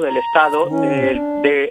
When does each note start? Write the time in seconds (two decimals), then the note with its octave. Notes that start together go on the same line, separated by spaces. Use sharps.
0.09 A#5
0.70 C#4
1.12 D4